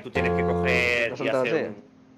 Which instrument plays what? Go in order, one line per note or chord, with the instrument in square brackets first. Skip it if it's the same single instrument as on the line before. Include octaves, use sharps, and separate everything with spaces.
[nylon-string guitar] F2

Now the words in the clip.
tú tienes que coger y hacer un.